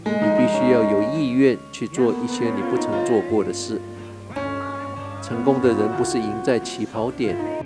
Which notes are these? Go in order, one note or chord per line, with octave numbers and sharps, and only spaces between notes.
G#3
D#4
D#4
C#4
B3
A#3
B3
C#4
F4
D#4
F4
C#4
B3
C#4
F4
F#4
F4
F#4
F4
D#4